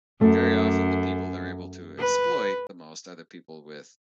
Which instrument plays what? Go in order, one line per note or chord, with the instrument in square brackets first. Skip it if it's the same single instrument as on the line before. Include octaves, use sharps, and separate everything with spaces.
[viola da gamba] F#2 [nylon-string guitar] A3
[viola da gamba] B4